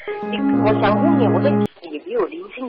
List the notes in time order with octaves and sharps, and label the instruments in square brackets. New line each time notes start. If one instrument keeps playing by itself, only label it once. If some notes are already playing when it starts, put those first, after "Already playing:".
[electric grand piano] G#4
G#3
C#4
A#2
G#4
G#3
C#4
A#2
G#4
G#3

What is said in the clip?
你我想问你，我的有没有灵性？